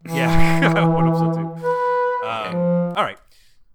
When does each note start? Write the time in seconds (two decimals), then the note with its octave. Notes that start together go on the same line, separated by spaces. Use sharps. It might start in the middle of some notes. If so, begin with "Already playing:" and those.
0.04 E3
1.63 B4
2.46 F3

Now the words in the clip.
yeah, I would hope so too. Um, All right,